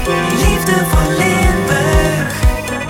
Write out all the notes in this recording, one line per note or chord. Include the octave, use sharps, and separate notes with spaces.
E3 F4 G4 C5 C#6 A6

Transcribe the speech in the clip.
liefde voor Limburg.